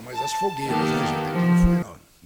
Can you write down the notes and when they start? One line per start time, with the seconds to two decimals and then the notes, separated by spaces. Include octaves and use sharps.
0.13 A5
0.66 D#3 A#3 B3 G4 A4
1.33 F3